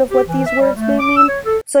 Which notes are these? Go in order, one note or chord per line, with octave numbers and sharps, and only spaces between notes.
G4
E3
E5
G3
A3
D6
E6
C#5
A4